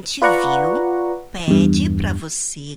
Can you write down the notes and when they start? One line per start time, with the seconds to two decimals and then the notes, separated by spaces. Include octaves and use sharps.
0.22 F4 B4 D5 F#5 A#5 C#6
1.48 E2 G2